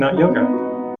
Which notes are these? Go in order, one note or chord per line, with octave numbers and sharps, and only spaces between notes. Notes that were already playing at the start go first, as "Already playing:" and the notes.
D#4
B3
B3
F#4
D#5